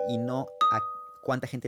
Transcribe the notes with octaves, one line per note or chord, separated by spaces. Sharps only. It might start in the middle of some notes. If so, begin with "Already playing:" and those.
Already playing: B4 D5 G5
D#6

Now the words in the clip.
y no a cuánta gente